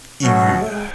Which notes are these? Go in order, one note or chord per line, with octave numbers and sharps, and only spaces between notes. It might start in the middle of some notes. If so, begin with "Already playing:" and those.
B2 F#3 A3 C#4 F#4
A3
G#3